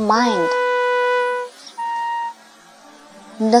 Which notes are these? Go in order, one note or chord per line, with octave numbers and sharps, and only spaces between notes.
B4
A#5